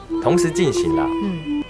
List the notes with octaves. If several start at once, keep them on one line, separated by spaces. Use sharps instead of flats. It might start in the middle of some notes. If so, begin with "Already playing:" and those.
E4
F4
F4
G4
F4
E4
D4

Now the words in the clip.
同时进行啦，嗯，